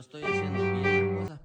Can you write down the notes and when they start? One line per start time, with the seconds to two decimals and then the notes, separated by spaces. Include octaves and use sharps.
0.24 G2 F#3 G4
0.54 G4
0.84 G4